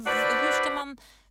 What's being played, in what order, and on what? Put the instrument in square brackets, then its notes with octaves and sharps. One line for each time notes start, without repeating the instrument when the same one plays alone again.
[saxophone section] D4 E4 F#4 B4 C5 D5